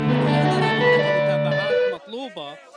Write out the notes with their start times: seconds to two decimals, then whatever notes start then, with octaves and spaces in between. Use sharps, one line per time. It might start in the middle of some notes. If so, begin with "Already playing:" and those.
Already playing: D3 A3
0.09 B3
0.27 D4
0.45 F#4
0.59 F#4
0.62 A4
0.81 B4
0.99 D5
1.51 D5
1.70 B4